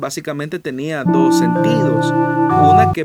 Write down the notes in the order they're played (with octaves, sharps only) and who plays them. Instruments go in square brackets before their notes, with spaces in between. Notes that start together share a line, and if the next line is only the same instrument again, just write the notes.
[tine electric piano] F3 E4 [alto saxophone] D4
[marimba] B2 D#3 [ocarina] E4 [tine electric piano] C5
[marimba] G2 D#3 F3 [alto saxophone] F#4 [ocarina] F#5 [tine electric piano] D6